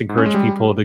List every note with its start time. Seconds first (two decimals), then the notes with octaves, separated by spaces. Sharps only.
0.09 G#2
0.18 C#4
0.26 G#3
0.34 G3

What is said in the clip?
encourage people to